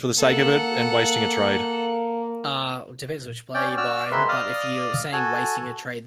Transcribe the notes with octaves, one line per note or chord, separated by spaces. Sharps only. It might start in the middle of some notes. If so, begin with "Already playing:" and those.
A#3 A4 F#5
C#4 D5 G5
F#4 D5 E6 F6
G#3 A#3 C4 B4 E5 C6
D5 D#5 F5 D#6 F6
F#4 A4 G#5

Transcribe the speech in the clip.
for the sake of it and wasting a trade? Uh, depends which player you're buying, but if you're saying wasting a trade,